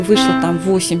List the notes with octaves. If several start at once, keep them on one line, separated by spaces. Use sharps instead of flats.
C4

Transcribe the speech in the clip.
вышло там 8